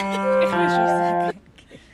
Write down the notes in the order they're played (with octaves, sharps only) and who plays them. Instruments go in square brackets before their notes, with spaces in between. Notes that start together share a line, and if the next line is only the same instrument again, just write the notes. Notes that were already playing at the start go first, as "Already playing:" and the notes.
Already playing: [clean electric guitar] G3
[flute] C5
[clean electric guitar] F3
[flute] G5
D#5
F5